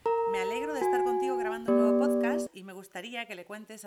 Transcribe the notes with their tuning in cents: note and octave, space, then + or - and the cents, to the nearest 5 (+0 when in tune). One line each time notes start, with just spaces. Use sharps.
A#4 -25 A#5 +0
F#4 +0 G#5 +0
B3 -45 G4 +0 D5 +0